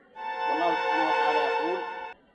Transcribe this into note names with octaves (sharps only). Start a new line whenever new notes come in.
A#4 C5 F#5 A5 A#5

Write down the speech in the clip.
والله سبحانه وتعالى يقول